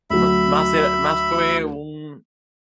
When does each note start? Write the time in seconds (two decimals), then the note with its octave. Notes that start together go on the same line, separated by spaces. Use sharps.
0.10 D2 F#3 E5 B5